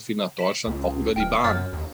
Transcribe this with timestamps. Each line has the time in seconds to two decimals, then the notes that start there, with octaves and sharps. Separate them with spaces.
0.39 B6 E7 F#7
0.67 C#2
1.16 D#1 G5 F6
1.44 F#2 C#5 F6 A6
1.73 D#2